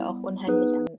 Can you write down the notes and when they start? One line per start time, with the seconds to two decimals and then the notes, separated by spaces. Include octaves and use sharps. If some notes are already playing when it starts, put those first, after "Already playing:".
Already playing: G3 B3 E4
0.47 B3 D#4 G#4 B4